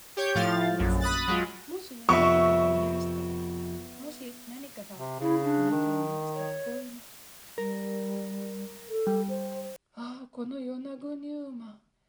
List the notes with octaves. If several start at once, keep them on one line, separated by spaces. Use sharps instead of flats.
G4 C#5 G6
A2 F3 F5 A6
A#1 F#2
B5 D#6 F#6 A6
F#3 G#3 F4
F2 C3 B3 C4 E5 C#6
C3
C#3 E4
D4
D#3
C#5
G3 A#4
A4
G3
C5